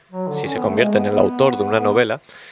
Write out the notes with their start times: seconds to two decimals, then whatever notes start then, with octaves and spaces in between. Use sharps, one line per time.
0.12 F#3
0.27 D3
0.45 C#4
0.56 B3
0.68 A3
0.78 G#3
0.95 B3
1.12 B3
1.79 B3